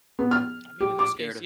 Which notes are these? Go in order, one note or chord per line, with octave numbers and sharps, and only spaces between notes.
B3
F6
G4
D6